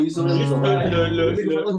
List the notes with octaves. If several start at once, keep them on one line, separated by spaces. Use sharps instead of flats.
C#3
G#1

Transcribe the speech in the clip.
Juste le, le, le, le,